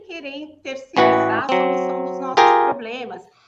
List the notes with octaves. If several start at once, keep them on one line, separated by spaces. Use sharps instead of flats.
A1 E3 F#4 B4 F#5
F#3 C4
F4 G4 G#4 A#4 G5